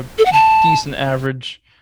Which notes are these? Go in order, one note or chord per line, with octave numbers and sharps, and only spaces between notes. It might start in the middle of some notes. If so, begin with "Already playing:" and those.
A4
F#5
A5